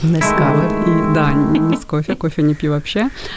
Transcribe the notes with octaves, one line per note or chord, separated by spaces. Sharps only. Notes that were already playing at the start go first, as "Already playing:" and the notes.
D#3 G#3 A3 E4